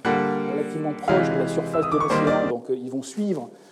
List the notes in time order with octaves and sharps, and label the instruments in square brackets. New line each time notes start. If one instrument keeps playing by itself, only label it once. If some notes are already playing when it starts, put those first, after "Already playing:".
[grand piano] D3 G3 A#3 F#5 F#6
C3 E3 G#3 F5 F6
E6
D#6
D6
C#6
D#3 G3 A#3 C5 C6
D5 D6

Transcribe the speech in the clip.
relativement proches de la surface de l'océan, donc ils vont suivre